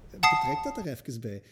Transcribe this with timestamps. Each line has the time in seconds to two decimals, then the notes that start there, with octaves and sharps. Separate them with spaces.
0.23 F#5 A5 D#6 C7